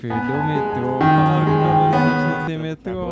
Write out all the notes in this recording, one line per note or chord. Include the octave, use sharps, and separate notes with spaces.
B3 G#5
G#5
A5
G#3
G#5
D#3 G5
G#5
G#3 G#5
G5
B3 C#5